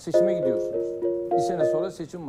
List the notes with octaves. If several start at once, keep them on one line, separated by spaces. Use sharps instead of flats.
F4 G#4 C5 D#5
F4 G#4 C5
F4 A#4 C#5
F4 A#4 C#5
F4 A#4 C#5 F5
F4 A#4 C#5 D#5